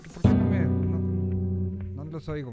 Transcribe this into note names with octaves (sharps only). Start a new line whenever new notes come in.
F#2 B2 G3 B3